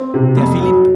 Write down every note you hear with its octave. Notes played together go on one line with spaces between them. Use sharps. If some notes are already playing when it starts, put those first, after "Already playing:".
Already playing: C4
C3
F2
F#3